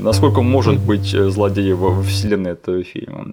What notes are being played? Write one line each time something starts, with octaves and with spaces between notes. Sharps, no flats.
G2
G#2
G2
G2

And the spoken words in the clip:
Насколько может Мгм. быть э, злодей во вселенной этого фильма?